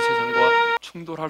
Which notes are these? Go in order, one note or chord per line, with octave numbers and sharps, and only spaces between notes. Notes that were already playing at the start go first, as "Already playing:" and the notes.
Already playing: A#4
A#4